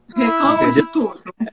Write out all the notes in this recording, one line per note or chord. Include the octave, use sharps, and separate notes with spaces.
E4